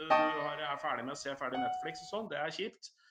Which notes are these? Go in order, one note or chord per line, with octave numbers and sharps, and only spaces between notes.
D#5 G5 A5 C#6 D#6
F#5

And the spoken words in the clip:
Du har, er ferdig med å se ferdig Netflix og sånn, det er kjipt.